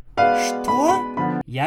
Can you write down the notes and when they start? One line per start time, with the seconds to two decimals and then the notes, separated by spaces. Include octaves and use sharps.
0.17 G#3 B3 F#4 B4 D5 F5
0.68 B5
0.88 B5
1.17 D3 F3 B3 B5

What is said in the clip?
«Что?» Я